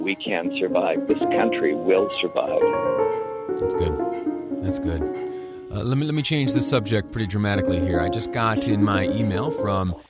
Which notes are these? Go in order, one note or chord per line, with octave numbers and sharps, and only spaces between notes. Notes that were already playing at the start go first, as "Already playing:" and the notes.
Already playing: D#4
C#4
C4
C#4
D#4
F4
C5
C#5
C5
A#4
C#5
C5
A4
F#4
A#4
A4
F#4
F4
D#4
C#4
C#4
D#4
F#4
C#4
D#4
C4
C#4
C#4
F4
C#4
D#4
D#4
C4
C#4
C#4
A4
A#4
C5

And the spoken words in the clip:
we can survive. This country will survive. That's good. That's good. Uh, let me let me change the subject pretty dramatically here. I just got in my email from